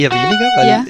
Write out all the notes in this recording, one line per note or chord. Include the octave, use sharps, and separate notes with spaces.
F#4
F#5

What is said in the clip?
eher weniger, weil ja.